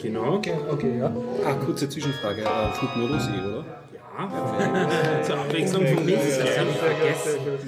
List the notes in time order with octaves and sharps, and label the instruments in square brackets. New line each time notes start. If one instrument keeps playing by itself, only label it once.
[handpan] F#4
A4
A#3
B4
G#4
[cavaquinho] A#4 D5 D#5 [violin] G#6
[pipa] A#3 C4 [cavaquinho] F#4 A4 [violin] F#5 D#6
[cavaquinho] C#5 B5
[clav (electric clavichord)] C#2 B2 [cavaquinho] F5 G5
[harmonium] A2 F3 C4
[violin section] F#4 G#4 B4 C5 D#5 E5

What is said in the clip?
Genau. Okay, okay ja. Ah, kurze Zwischenfrage. Äh, Flugmodus eh, oder? Ja, zur Abwechslung von mir. Das habe ich vergessen.